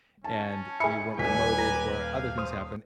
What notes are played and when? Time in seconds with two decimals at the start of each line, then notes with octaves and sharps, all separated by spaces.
0.24 C#4 A5
0.80 E4 G#4 C#7
1.18 D#1 G4 B4 G#5 B6
1.58 A#5
2.01 F5
2.38 C5 D#6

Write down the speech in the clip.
and you weren't promoted or other things happened.